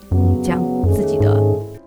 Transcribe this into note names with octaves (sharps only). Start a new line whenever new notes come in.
F#2 C#3 F#3 B3
F#2 D#3 A3 C#4 G#4
G#2